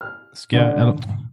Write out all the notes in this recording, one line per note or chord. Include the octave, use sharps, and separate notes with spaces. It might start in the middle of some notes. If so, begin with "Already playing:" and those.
F6
D3